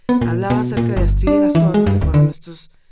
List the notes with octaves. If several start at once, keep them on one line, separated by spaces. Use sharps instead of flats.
B3
A#2
B2
A#2
G1
D4
E3
G#3
G2
D1
D3